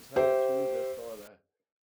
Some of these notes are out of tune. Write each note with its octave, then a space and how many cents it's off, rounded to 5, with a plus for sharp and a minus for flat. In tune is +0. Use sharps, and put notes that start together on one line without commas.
G4 -15 C5 +0 E5 +0